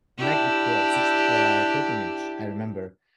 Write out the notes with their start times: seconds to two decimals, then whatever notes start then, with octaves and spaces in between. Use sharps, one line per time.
0.18 D4 E4 G4